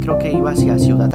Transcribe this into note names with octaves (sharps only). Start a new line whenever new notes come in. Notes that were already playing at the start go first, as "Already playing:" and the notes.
Already playing: C2
C3 D5
F3 F4
C2 C4
C2